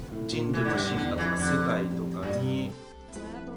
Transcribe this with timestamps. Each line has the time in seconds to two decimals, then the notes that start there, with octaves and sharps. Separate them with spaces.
0.12 A2
0.33 A#2
0.53 A2 E3
0.65 D3
0.75 G2 C3
0.85 D3
0.96 E2 D3
1.17 F2 E3
1.39 F2 D3
2.23 G2 A#2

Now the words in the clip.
人類の進化とか世界とかに